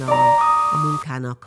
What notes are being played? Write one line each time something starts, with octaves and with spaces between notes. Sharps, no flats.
D5 A#5
D6 D#6